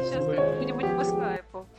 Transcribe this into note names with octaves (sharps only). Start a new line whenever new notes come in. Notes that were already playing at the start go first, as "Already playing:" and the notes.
Already playing: C3 F4 C5
D#3
G#3 C#5
B3
F3 G4
G#3